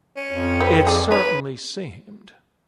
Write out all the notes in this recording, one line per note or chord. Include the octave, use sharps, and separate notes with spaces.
C#4
F2
C4 B4
C4 G#4 D5
D#4 B4 C#5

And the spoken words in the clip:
it certainly seemed